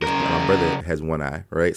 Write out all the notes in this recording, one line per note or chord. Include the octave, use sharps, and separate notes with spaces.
C#3 A#4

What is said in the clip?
That's my brother has one eye, right?